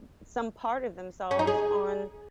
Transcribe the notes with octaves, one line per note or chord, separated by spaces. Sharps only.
C#4
D#4
G#4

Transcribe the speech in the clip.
some part of themselves on